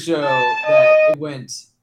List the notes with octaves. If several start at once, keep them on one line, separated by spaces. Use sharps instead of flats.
A5
D#5